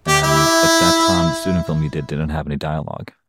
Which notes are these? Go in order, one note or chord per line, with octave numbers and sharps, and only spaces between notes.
G4
E4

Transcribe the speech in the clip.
And at that time, the student film he did didn't have any dialogue.